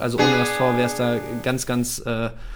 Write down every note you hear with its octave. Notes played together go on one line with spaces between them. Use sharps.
B3 D4 G#4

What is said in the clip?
Also ohne das Tor wäre es da ganz, ganz äh,